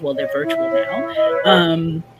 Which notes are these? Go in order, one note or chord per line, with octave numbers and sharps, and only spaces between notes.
C#5 D#5
C#5
E4 E5
E4
C#5
C#5
E4
E4 D#5
B4 C#5
G#4 D#5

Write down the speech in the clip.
well they're virtual now um